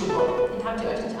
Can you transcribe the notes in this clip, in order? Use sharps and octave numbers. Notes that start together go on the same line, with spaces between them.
A4
B4
F#4
B4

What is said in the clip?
your body. den habt ihr euch nicht